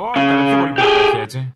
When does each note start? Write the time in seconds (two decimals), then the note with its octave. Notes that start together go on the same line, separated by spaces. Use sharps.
0.16 C#3
0.78 G4 G#4